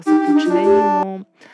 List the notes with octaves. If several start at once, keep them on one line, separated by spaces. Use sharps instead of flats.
D#4 G4
D4 G4
D#4
F4
D4
D4 G4